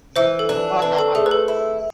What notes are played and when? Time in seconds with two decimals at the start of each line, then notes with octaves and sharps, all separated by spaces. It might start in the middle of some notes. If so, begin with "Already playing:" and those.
0.16 E3 C5
0.39 A4
0.49 D4 B4
0.82 C4 B4
0.99 A4
1.15 A3 G#4
1.26 B4
1.31 A4
1.48 E4